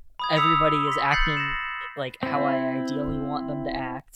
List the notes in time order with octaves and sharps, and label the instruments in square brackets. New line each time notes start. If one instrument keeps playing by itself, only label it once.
[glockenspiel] B5 D#6 G#6
D#6 E6 B6 C#7 F7
C6 B6
F#6 G6 A6 C7 C#7 F#7
A#6 E7
[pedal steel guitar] C4 E4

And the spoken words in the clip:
everybody is acting like how I ideally want them to act.